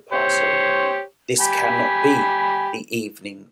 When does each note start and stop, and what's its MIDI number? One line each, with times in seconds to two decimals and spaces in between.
0.12 1.01 67
0.12 1.01 72
0.12 1.01 73
1.40 2.74 67
1.40 2.74 80
1.40 2.74 83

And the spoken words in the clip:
Passover. This cannot be the evening